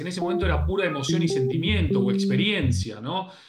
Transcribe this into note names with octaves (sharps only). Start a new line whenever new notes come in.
F4
D#2
D#6
E3
G4
E3
F2
G3
F#2